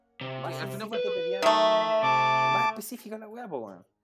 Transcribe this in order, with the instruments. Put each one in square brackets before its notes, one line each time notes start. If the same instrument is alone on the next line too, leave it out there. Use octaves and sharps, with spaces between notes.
[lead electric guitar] C3
B4
[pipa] D#3 A3 [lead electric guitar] E5
[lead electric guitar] C3 [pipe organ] A5 D6